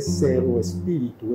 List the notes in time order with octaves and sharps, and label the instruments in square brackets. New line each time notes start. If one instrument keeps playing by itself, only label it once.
[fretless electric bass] F#2 F3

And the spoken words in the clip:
ser o espíritu,